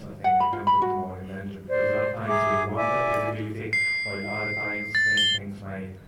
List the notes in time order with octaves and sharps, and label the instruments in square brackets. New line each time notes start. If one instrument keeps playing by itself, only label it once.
[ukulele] F#5
B5
F4
B5
F#4
[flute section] C5 D5
G#4 E5 A#5 D6
E4 D5 G#5 D6
[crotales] C7
A6
G7